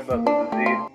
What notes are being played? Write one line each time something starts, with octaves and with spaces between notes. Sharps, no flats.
A#3
D4
A3 G4
F4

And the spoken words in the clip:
para reduzir